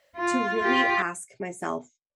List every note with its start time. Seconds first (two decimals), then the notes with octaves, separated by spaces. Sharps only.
0.17 F4
0.59 F4 G4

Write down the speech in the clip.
to really ask myself